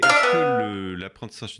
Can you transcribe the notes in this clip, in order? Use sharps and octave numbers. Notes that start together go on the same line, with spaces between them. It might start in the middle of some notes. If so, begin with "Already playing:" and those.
F5
D4
E5
B3